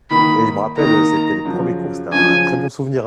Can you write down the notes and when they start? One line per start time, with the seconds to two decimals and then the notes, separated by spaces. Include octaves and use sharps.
0.10 D#3 A#3 D#4 B5
0.78 D#3 A#3 D#4 A#5
1.45 F#2 C#3 F3
2.12 F#2 C#3 F3 G#5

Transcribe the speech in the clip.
Et je me rappelle, c'était le premier cours, c'était un très bon souvenir.